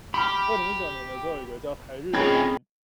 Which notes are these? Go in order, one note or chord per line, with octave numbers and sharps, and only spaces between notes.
G4 B5 F6
F3 C4 C#4 D#4 G#4 B5 G#6